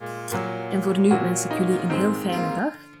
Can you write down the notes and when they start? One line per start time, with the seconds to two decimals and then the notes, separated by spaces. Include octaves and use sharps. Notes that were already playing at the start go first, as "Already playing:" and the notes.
Already playing: A#2 G#3
0.32 A#2 F#3
1.11 A#2 F#3 F#4
1.51 D#4
1.89 G#2 D#3 G#3 C4
2.29 C4
2.37 A#3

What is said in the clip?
En voor nu wens ik jullie een heel fijne dag